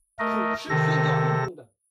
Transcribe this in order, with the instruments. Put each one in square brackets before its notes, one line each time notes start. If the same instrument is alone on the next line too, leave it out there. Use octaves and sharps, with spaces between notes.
[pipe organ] A3 A#4 D#5
[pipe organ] C3 A4 A#6 [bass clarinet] D#3